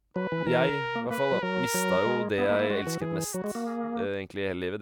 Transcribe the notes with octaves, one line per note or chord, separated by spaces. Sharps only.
F#3 B4
E3
E3 A#4
A#3
A#3 B4
F#3
F#3 A#4
F#3
G#3
B3 E4
A#3
A#3
G#3 F#4
E3
E3 G#4
F#3 F#4
G#3
A#3
G#4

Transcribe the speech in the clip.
Jeg, i hvert fall, da, mista jo det jeg elsket mest eh, egentlig i hele livet.